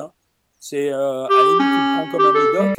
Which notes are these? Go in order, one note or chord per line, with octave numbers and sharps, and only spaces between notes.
G4
C#4
G4
A4
G3